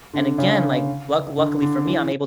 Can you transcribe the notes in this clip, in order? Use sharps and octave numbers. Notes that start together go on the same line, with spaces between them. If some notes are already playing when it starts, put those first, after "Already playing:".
D3
C#3
D3
D3
E3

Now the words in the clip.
And again, like, luck, luckily for me, I'm able